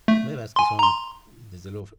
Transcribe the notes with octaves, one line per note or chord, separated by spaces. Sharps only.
A3
G#5 C6
A#5 C6